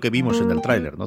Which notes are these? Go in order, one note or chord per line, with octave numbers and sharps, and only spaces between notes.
F3
A#3
G5
B3